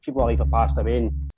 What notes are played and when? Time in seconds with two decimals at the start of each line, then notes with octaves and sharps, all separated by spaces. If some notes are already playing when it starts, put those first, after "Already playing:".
0.19 C#2 D#3